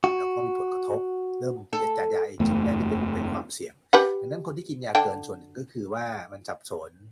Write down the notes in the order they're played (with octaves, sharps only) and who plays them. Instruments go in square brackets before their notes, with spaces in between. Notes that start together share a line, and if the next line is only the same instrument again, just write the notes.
[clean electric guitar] F#4
[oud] A4
[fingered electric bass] F#1 E2 A3
[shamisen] G4 B4 F#5
D3 D4 G5